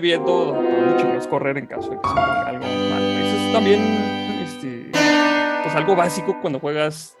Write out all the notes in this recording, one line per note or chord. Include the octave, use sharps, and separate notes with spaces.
A#3 C4 F#4 G4
G#3 B3 C4 D#4 F4 F#4
G4
C#6
F5
G2 B3 G5
B3 D4 D#4